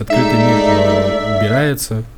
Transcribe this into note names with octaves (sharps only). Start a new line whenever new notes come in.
G#3 A3 D#4 D5 E5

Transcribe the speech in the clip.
открытый мир э, убирается,